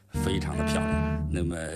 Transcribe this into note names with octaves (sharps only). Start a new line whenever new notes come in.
D#2 D3 F#3 A#3
A3
D#2 D3 F#3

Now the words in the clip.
非常的漂亮。那么